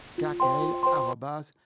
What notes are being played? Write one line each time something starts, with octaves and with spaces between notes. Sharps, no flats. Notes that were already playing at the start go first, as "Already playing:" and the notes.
F4
C5 G5 C6
F4
C5 G5 C6